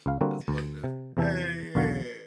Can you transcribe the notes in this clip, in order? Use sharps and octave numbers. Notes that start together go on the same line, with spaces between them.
C#2 F5
D3 G3 A#3 C4 F#4
D2
C3
E2 C3 E3 E5 A5
B1 E2 D3 F#4 F5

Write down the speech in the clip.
That's fucked up. Hey, yeah.